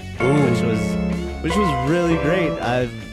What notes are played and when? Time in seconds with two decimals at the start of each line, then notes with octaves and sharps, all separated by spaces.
0.20 F3 G#3 A4 C#5 F5
1.50 B4 F5 C6
2.11 E3 G4 C5 D5 A5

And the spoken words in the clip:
Ooh. which was which was really great. I